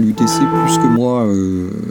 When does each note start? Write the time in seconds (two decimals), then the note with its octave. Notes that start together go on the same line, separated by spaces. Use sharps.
0.17 E3 A4
0.52 E3 A4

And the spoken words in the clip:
l'UTC plus que moi euh,